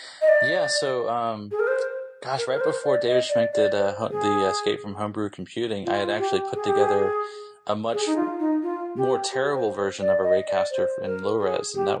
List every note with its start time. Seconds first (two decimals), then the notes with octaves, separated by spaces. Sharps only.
0.22 D#5
0.29 D5
1.51 G#4
1.60 A#4
1.67 C5
2.38 A#4
2.53 A#4
2.61 C5
2.84 D5
3.07 D#5
3.29 D5
3.53 D5
3.77 C5
4.11 G#4
5.85 F4
6.19 G4
6.54 G#4
6.68 G4
6.81 G#4
7.93 G#4
8.06 D#4
8.16 F4
8.39 D#4
8.63 F4
8.97 G4
9.32 G4
9.55 C5
10.01 D5
10.24 D#5
10.48 D5
10.71 C5
11.05 A#4
11.40 G#4
11.75 G4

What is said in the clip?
Yeah, so um, gosh, right before David Schmenk did uh, the Escape from Homebrew Computing, I had actually put together a much more terrible version of a Raycaster in low res, and that